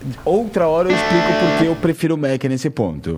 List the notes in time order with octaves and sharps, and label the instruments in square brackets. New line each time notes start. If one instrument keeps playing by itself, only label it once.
[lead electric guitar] A3 D4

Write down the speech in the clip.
outra hora eu explico porque eu prefiro o Mac nesse ponto.